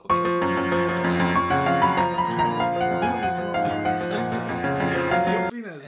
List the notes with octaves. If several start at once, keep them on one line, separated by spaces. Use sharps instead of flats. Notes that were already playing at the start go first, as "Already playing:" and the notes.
F3 C#6
F3
F#2
F#2
F3
F3
F2
F2
F2 C#6
C#3 F#5
F2 F5
F#3 B5
F3 A#5
F3 B5
A#2
A#5
A#2
F3 F5
F3 F#5
F2
F2 G#5
F3 F#5
F3
G#2 F5
G#2
F3 F#5
F3
A#2
A#2
F2
C#3
F2
F3
F#3 F5
F#3